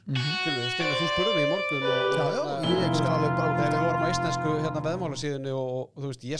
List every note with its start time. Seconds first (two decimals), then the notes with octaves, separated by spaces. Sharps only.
0.16 F#4
0.81 C5 D5
1.81 G4 B4
2.63 F1 E4 F4 G7